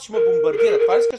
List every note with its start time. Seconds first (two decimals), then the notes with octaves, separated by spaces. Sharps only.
0.14 A#4
0.52 G#4
0.57 A#4
0.68 G#4
0.79 A#4
0.89 A#4